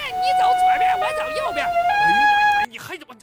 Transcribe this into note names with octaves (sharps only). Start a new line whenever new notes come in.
F#5
D#5
F5
G#5